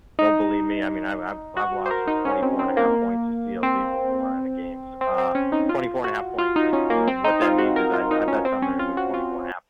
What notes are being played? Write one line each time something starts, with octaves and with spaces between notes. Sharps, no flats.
D#4
F#4
C5
A#4
D#4
C#4
C4
C4
A#3
C4
C4
C4
C#4
D#4
F4
F#4
F4
D#4
C#4
A#3
C4
D#4
F4
F#4
A#4
F4
D#4
C#4
C4
C#4
F4
F#4
F4